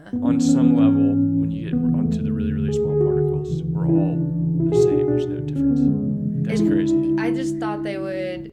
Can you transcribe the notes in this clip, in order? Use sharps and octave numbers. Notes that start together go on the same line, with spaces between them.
F#2 B3
E3 C#4
B3
F#2 C#4
E3 B3
G#2 C#4
E3
G#2
E3
C#2
C#3 E3
C#2 B3
C#3 E3
G#3
E2 A3
D3
E2
D3
D2 G#4
D3
G#4
D2 F#4
D3
D2
C#3 E3
D2
C#3 E3
E4
C#2 D4
C#3 E3
C#2
C#3 E3
C#2 E4
G#4
B2 F#4
C#2 D4
B2 D4
D2
D3
D2 C#4
D3 B3
F#2 G#3
C#3 E3
F#2
C#3 E3
D2 G#3
E4
D3 D4
E4